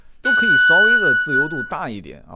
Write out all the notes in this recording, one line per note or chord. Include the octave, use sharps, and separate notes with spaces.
F#6